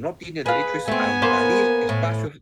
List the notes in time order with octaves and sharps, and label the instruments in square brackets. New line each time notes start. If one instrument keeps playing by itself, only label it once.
[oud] G#4 F5 [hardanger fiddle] B4
[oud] A3 C4 [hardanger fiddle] B3 G#5
[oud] A#3 B4 C5
A2